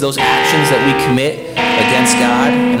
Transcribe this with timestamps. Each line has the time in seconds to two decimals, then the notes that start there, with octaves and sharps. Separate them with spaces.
0.19 G4 A#4
1.58 B3 A#4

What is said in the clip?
those actions that we commit against God and